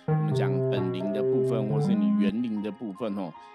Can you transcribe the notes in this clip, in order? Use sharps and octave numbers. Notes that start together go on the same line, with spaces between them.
D#3
C3
B2
C3
D3
G3
G#3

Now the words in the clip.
我们讲本灵的部分，或是你元灵的部分吼，